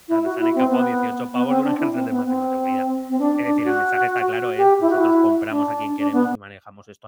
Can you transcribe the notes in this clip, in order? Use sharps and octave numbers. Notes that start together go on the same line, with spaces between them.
E4
F#4
E4
C4
B3
B3
C4
D4
E4
C4
B3
C4
C4
D4
D4
F#4
G4
E4
F#4
E4
D4
D4
B3